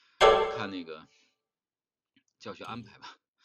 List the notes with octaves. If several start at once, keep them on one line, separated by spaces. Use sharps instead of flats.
A4 C#5 D5 G5 C6